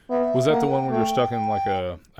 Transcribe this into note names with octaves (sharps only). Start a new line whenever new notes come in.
B3 E5
A#3 F#5
G5
A3 G5
G5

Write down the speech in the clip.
Was that the one where you're stuck in like a?